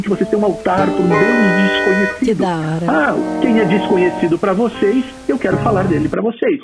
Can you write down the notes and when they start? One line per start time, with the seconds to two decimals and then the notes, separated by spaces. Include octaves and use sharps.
0.14 A3
0.77 D4 G4 A4
1.10 G#4 B4 D#5 C6
3.10 A#2 F#3 D#4
4.75 C4
5.52 D1 C#3 G#3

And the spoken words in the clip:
que vocês têm um altar por um Deus desconhecido. Que da hora. Ah, quem é desconhecido para vocês, eu quero falar dele para vocês.